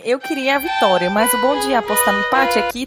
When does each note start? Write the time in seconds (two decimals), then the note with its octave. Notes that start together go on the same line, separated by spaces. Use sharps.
0.22 G5
0.65 G5 A5
1.18 B4
1.53 G#4
1.86 B4 D#5
2.33 F4 B4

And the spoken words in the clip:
Eu queria a vitória, mas o bom de apostar no empate aqui